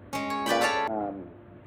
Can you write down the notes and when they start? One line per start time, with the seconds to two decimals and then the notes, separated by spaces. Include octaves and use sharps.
0.13 G#3 C#4
0.30 C#5
0.46 B4 D5 G5 B5
0.61 A4 C#5 D5 F5 A5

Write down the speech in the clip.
พระธรรม